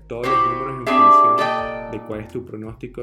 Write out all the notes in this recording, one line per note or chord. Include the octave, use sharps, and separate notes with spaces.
E4 F#4 G4 C5
C4 D4 G4 G#4 E5
A#2 A4 D5 D#5 G5